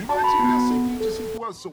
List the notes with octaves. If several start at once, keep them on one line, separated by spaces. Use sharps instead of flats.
F#4 A5
B5
B3
A4
A4